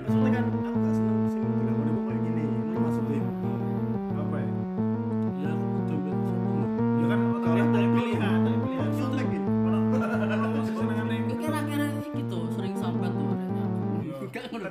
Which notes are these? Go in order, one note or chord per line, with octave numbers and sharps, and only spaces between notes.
A2 A3
C4
A#3
A#3
A2 A3
A#2
A#2
A#2 A#3
A3
F#3
A#2 G3
G3
A3
G3
A2 F#3
A2 A3
A#3
A3
F#3
A#2 G3
F#3
A#2 G3
F#3
G3
A3
A#2 A#3
A#2
A2
G3
A3
A#3
C4
A2 D4
C4
G3
A2 A3
A2
A2 A#3
A2 D4
A#2
A3
G3
A#3
A#2 A3
A3
G3
G3
F#3
A2 G3
F#3
G3